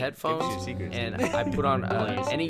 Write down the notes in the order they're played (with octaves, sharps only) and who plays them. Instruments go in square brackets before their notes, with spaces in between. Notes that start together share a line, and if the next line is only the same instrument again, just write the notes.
[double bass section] G1 F#2 F#3 [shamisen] C4
[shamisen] E4
[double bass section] A1 G2 F#3 [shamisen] D4
[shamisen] G3
A3
B3
C4
D4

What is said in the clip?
Headphones and. I put on uh, any.